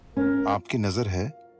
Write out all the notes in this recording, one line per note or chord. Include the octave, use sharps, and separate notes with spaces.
C#4 A#4